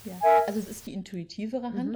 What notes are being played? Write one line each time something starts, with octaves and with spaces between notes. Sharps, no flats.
A#4 E5 G#5